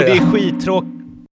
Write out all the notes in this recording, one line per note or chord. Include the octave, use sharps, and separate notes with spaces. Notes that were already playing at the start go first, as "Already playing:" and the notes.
E3 F3 B3 C#4 D4